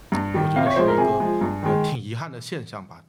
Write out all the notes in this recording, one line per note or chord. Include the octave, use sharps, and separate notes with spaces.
G2
D#3 G3
C3 F5
C#5
F3 G#3 C5
A#4
C3 G#4
F3 G#3
G2
D#3 G#3